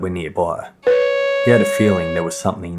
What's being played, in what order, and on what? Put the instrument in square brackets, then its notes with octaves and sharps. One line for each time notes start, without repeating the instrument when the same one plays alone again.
[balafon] B4 [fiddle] C#5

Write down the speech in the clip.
were nearby. He had a feeling there was something